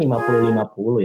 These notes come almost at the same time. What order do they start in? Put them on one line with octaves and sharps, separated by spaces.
G#4 F4 A#4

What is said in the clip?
50-50